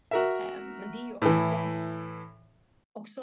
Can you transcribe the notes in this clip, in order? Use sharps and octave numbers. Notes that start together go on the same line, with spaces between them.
F#4 A#4 E5
A2 E3